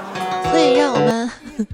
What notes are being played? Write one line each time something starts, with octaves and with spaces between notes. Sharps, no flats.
F#3
F#4
E3
F5
B4
D3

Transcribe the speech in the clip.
所以让我们，